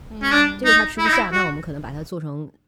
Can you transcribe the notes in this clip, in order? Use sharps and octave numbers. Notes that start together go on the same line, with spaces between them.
C#4
D4
D#4
E4
D#4
E4
F#4